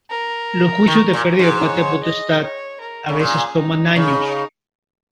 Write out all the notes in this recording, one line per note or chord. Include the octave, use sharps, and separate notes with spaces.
A#4
D#3
A#2
G#2
C#5
D#5
C#5
A#4
C#3
A#2 G#4
D#4
C#3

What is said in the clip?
Los juicios de pérdida de patria potestad a veces toman años.